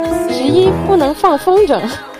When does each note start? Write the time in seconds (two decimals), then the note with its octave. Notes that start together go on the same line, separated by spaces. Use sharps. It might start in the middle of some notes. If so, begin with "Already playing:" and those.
Already playing: E4
0.11 F4
0.29 B3
0.48 B2
0.66 E2
0.84 F4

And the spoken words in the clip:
十一，不能放风筝、